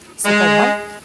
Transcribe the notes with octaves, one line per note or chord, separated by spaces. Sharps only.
G#3